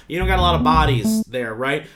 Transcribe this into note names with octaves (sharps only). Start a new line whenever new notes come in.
A#1
D#2
B3
B1
B2
A3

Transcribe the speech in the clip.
You don't got a lot of bodies there, right?